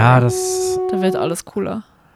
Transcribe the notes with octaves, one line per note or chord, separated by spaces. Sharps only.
F#4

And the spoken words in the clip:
Ja, das. Da wird alles cooler.